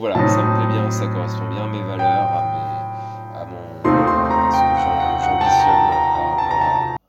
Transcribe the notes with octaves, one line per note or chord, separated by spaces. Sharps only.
A2 F#3 C4 D#4 A5
G5
D#2 D#3 A3 C4 D#4 C6
C6
A#5
G5
F#5
F#5
F#5
A5
G5
A#5
A5
A#5
A#5
A5
A#5
A5